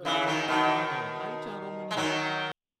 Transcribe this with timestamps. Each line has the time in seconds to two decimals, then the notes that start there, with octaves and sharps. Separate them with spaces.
0.05 C#3 E3
0.27 D#3 F#3
0.48 B2 D#3
1.91 G#3
1.97 D#3 F#3